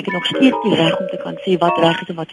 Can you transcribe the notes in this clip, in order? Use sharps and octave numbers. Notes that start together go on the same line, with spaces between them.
B5 A6 C#7
D#4 G4 A#4 C5 C#5
A4 G#5 A#5 B5
B4 C#5 D5
F4 D#5 F5 A#5 C#6 E7
A#5 F#6